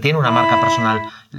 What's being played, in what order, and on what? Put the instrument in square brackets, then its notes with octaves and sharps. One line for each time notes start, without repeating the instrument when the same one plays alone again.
[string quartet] E4 B5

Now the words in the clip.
tiene una marca personal.